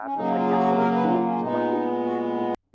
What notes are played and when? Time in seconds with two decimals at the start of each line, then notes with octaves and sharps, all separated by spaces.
0.03 C#4
0.13 C#3 F#3 A#3 D#4
0.35 F4
0.47 G#4
0.56 F#4
0.77 A#4
0.93 B4
1.08 F4
1.24 C#4
1.31 F4
1.39 A#2 G#3 B3 D#4
2.03 F#4